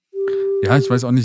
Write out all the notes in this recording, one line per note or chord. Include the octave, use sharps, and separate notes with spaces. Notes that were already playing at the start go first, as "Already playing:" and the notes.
G4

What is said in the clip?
Ja, ich weiß auch nicht.